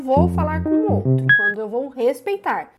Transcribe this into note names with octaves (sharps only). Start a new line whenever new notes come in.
F2
D#4
G2
C3
G#6